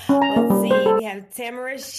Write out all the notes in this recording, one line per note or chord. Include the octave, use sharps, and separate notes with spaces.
C#4
A#5
A#3
G3
C5
A4